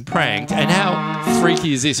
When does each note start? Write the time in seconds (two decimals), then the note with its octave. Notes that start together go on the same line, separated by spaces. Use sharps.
0.12 D3 F#5
0.49 D#3 G#3 F#5 G5
1.27 A#3 C4 F#4 A4